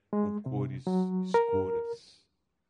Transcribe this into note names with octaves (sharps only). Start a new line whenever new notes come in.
G#3
C3
F#3
A#4